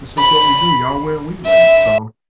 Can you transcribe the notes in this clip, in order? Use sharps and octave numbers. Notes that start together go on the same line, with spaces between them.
B5
E5